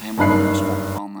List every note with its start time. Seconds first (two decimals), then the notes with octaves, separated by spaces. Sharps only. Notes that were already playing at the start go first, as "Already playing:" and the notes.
0.18 F#1 G2 D#4 B5 F#6 C7